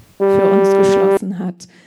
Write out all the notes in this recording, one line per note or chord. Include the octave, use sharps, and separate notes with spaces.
G3